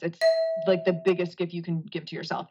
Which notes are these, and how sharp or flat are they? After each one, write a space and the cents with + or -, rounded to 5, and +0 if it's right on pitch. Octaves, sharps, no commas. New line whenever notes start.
E5 -20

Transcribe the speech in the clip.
It's like the biggest gift you can give to yourself.